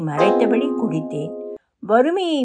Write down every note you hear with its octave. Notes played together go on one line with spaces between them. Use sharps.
B3 C4 F4 G#4 C5 D#5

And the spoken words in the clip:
மறைத்தபடி குடித்தேன். வறுமையை